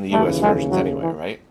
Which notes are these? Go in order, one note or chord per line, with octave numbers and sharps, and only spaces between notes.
D#2 C#3 E3 G3 A3
F#3 G#3
E3 F#3
E3